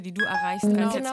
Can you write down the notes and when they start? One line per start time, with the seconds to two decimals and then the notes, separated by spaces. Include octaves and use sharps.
0.20 G#6
0.34 G#5
0.63 G#3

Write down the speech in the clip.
die du erreichst, als jetzt Genau.